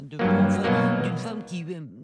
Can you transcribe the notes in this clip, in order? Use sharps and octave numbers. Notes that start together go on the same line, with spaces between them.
G2 F#3 A#3
B2 F#3 A#3